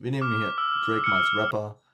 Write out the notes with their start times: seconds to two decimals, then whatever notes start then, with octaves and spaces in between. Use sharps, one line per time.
0.21 D6 F6
0.58 E6
1.04 F6 C#7